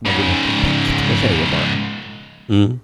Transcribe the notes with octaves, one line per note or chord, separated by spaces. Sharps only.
G#2 C#3